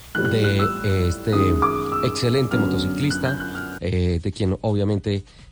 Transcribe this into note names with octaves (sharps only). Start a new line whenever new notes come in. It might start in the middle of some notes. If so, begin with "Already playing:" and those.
A2 E3 G3 F#6
F#6
F#6
E6
F#2 D#3 G#3 D#6
D6
E6
F#2 D3 F#3 B3 F6
F#6
G6
F#6
F6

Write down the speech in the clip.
de eh, este excelente motociclista, eh, de quien obviamente